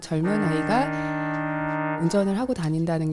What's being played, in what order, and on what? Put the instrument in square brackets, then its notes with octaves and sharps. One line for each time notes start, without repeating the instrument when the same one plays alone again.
[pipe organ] D#3 D4 D#4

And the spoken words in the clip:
젊은 아이가 운전을 하고 다닌다는